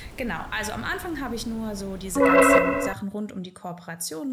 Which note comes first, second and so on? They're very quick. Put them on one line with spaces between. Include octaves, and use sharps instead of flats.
C#4 B4 E5 C5